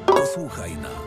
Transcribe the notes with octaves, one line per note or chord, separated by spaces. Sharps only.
G4 C#5 B5